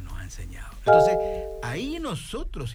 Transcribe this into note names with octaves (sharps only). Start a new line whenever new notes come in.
G4 A4 D#5 F5 G#5 F6